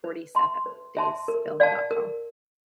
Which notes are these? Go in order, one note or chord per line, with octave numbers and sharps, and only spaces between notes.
B4
E5 A5 C6
B4
E5 A5 C6
A#4
D5 F5 A5
A#4